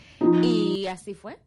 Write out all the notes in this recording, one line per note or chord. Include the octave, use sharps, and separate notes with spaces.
F3 D#4